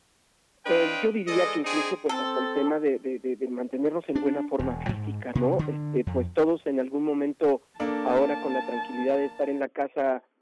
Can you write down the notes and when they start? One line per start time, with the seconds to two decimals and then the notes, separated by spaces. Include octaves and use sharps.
0.65 C4 D4 B4 D#5 F5 G5
1.27 E3 G#3 A4 D5 D#5
1.64 C4 D4 D#4 G#4
2.09 C4 A4
4.15 D4
4.59 E1
4.89 G#2
5.35 C3
5.59 D3
6.07 F2
7.80 A#3 D4 A4 A5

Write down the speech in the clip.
eh, yo diría que incluso pues hasta el tema de, de, de, de, mantenernos en buena forma física, ¿no? Este, pues todos en algún momento, ahora con la tranquilidad de estar en la casa,